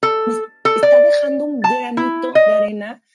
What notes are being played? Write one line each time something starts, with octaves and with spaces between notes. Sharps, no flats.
A4
A4
D5
A5
E4
D#5